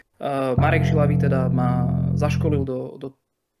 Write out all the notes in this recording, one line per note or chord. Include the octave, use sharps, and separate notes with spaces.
F1 F2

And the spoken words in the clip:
uh, Marek Žilavý teda ma zaškolil do, do